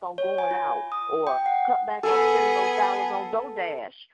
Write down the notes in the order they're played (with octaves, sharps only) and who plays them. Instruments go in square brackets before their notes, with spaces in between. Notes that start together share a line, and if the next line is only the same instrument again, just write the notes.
[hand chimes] C#5
G#5
F4
D#6
G5
F#5
[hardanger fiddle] B3 G#4 [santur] A4 [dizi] G#5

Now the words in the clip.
on going out or cut back on spending those dollars on DoorDash